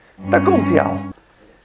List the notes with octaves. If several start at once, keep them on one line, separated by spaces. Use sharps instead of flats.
G2 C#4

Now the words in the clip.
Daar komt hij al.